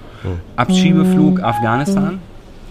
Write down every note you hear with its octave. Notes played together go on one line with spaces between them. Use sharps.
F#3
G#5
G3